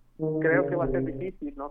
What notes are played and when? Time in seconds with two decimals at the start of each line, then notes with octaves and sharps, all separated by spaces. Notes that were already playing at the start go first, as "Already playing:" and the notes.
0.20 D#3
0.50 C#3
0.80 C3